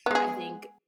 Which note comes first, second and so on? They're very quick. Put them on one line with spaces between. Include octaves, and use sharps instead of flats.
B3 G#3 G#4